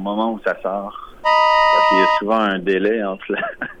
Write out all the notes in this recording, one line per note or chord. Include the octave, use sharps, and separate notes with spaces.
D#5 A#5 B5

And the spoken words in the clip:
moment où ça sort. Parce qu'il y a souvent un délai entre